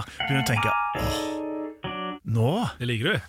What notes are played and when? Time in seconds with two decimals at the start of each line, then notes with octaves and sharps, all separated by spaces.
0.20 A3 F5 F#5
0.56 G#5 A#5 D6 F6
0.95 D#4 G#4 A4 C#5 D5
1.84 F#3 D4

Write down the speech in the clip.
der, begynner du å tenke åh, nå Det liker du?